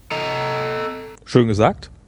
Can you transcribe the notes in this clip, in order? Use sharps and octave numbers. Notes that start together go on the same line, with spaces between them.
A4 D#5 A#5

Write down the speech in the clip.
Schön gesagt.